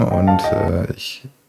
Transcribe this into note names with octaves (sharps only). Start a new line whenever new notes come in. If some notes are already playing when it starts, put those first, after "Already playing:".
Already playing: D#2
D#5 G5
F5 A5
D#5 G5